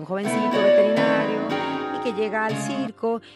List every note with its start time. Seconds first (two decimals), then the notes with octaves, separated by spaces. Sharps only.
0.23 C3 A3 B3 E4
0.51 E4 F#4 C#5 D5
0.96 D#3 F#3 A#3 C4 B4
1.49 C#4 D#4 F#4 G#4 G5 A#5
2.49 C#3 G#3 A3